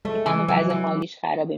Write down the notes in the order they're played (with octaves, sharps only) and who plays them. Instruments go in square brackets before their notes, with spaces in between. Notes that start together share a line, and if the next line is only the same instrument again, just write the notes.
[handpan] G#3 [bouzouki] A3
[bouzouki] E3
[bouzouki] E3 [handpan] F#3
[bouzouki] E3